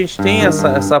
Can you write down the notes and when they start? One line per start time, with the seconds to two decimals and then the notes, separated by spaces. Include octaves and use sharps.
0.19 G2
0.40 D#3
0.59 G2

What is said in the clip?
a gente tenha essa, essa